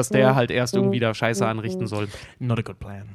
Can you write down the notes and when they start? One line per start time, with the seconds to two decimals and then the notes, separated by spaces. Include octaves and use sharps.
0.11 G#3
0.73 G3
1.36 G3
1.66 F#3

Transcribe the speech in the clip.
dass der halt erst irgendwie da Scheiße anrichten soll. Not a good plan.